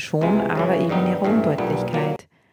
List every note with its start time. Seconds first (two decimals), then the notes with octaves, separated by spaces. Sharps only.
0.21 C#2 C3 E3 G#3
0.55 F#2 C#3 E3
0.89 G2 D#3 G3 B3 D#4
1.24 A1 G2 E3 A3
1.58 B1 A#2 G3 B3
1.93 A#2 F#3 A#3